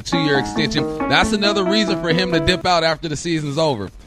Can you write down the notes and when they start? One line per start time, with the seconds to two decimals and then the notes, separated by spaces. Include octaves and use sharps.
0.12 C#4
0.34 G#2
0.56 A3
0.77 D#3
1.00 C#4
1.22 A3
1.43 E4
1.66 E4
1.87 E3
2.09 B3
2.32 E4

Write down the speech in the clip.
two year extension. That's another reason for him to dip out after the season's over.